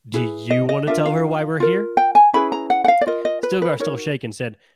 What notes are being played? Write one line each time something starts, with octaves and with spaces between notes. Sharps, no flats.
E4 G#4 B4
D#5
D#5
D4 F4 A#4 E5
F5
F4 A#4
G5
G#5
C#4 E4 G#4 B4 B5
A#5
F#5
F#5
F5
D5
F4 A#4 D#5
D#5
B4
B4
D#4 F#4 A#4 C#5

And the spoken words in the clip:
Do you want to tell her why we're here? Stilgar, still shaking, said,